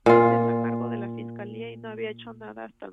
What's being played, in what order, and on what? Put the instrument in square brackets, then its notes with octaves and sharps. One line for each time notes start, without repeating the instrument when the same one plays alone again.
[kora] A#2 F4